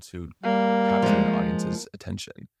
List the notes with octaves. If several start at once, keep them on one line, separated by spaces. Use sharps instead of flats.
G3 A#3
F3 G#3